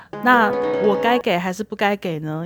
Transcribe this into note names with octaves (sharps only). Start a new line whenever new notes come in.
G#3
B3
C#4
D#4
C#4
C#4
C#4